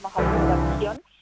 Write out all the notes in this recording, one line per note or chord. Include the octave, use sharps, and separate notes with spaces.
C2 D3 E3 F3 G3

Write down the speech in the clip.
más altos de la región,